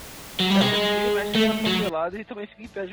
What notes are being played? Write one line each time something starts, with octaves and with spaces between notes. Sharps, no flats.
F#3
G3
G#3
A3
F#3